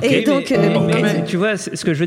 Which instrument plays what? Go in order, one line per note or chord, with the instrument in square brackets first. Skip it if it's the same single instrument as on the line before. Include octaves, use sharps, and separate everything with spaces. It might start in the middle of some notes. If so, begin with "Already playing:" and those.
[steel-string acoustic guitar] E3 F3 A3 F4 D5 G5